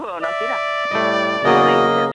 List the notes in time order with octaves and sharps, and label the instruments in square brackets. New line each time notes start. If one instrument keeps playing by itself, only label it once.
[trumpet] D5 [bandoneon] E5
[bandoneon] A2 G3 [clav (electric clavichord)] A3 D#5
[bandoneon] E2 F#4 D#6 [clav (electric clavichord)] C#3 F#3 [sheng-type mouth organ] A#3 D#5